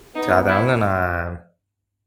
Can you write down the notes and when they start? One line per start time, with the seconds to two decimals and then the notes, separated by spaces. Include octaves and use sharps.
0.15 B3 D#4
0.48 E4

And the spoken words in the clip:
ஸோ அதனால் நான்